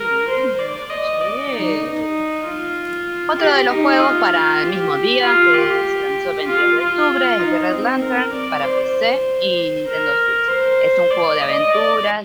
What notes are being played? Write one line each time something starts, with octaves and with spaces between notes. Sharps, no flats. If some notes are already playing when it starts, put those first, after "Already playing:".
Already playing: A#4
C5
D5
D#5
D5
D#4
D#4
F4
G4
D#4
F4
G4
F4
G4
F4
F4
D#4
C4
A#4
D5
C5
A#4
C5
D5
D#5
D5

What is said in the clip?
lindo, che. Otro de los juegos para el mismo día, que se lanzó el 22 de octubre, es The Red Lantern para PC y Nintendo Switch. Es un juego de aventuras